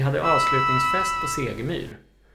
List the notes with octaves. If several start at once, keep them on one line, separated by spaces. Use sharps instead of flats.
B5 E6